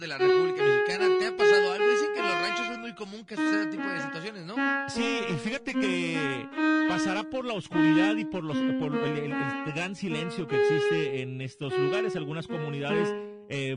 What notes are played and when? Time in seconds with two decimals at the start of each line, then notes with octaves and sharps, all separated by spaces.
0.19 F#4
0.59 G#4
0.99 F#4
1.39 G#4
1.78 G#4
2.18 F4
3.37 D#4
3.77 C#4
4.56 C#4
4.95 A#3
5.74 C4
6.14 C#4
6.54 D#4
7.73 D#4
8.52 C4
8.92 A#3
9.31 C#4
10.10 A#3
10.50 G#4
11.70 F#4
12.49 A#3
12.89 G#3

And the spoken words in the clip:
de la República Mexicana? ¿Te ha pasado algo? Dicen que en los ranchos es muy común que suceda tipo de situaciones, ¿no? Sí, y fíjate que pasará por la oscuridad y por los por el, gran silencio que existe en estos lugares, algunas comunidades eh,